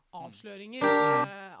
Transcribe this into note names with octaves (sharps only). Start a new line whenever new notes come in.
D4 G4 A#4